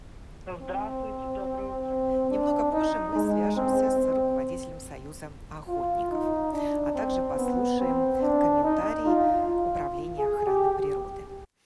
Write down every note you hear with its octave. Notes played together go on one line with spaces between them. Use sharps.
C4
D4
D#4
G#3
C4
C4
F4
D#4
D4
C4
B3
C4
D4
D#4
F4
F4
G#4
G4